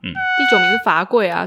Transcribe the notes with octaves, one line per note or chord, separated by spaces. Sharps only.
F#5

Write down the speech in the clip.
嗯，第九名是罚跪啊。